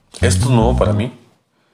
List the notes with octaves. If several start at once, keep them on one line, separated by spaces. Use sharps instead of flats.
F#2
B2
B1
G#2